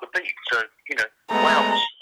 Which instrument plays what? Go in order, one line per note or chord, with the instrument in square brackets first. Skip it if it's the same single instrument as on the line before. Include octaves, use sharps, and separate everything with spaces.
[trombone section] G#3 A3 B3 [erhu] A#5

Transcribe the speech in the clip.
to beat. So, you know, Wells